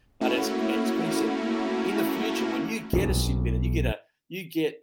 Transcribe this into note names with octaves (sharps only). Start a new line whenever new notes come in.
A3 A#3 C#4 E4 F#4
B1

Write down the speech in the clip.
But as as Quinny said, in the future, when you get a sin bin and you get a you get